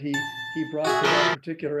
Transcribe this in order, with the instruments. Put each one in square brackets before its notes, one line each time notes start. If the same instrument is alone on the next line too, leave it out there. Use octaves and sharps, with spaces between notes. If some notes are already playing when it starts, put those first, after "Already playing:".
[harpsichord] A5
F#4 G#4 E5
[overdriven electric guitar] F3 E4 [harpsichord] A#4